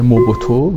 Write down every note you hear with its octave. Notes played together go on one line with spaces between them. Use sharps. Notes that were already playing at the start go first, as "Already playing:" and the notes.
F#4